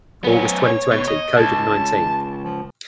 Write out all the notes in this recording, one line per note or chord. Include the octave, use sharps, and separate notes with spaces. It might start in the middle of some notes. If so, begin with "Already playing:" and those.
F#3 B3 C#4
C#5
B2
D#5
C#2 A5
F3